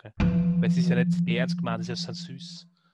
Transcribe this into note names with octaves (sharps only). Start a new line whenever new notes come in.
E3 F3